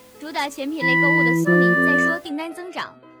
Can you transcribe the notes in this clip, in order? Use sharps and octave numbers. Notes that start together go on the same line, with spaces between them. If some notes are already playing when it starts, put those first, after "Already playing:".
E3 B5
F3 D5
F2